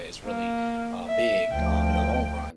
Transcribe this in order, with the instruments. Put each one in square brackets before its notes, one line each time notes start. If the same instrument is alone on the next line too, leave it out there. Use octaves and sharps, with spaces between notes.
[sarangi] A#3
E5
[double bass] D2 F3 [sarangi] G5